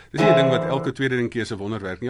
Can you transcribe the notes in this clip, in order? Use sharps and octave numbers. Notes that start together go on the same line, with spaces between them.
D3 E3 E4 G#4 C5